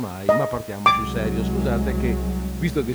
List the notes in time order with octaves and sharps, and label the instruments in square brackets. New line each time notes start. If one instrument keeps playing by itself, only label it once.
[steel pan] D#5
[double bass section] C2 F#3 G#3 [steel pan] D6